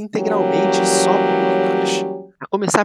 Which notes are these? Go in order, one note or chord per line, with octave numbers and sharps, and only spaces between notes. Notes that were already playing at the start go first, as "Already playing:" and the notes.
E3 F#3 G3 A#3 C#4 G4